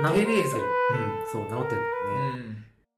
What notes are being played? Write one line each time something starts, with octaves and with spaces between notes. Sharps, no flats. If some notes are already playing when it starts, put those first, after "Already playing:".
Already playing: A#4
C5
B4
A4
A4
A#4
B4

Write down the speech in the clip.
名乗ってテレーザ。る。うん。そう、名乗ってるんだようね。ん。